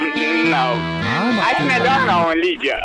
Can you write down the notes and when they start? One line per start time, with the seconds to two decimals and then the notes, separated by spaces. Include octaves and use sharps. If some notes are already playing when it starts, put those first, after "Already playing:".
Already playing: D4
0.16 A#3
0.44 E3 E4
0.73 E2
1.02 A#3 F4
1.31 E4
1.59 F3
1.88 A2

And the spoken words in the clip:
Não. Ai, Acho Matheus. melhor não, Lídia.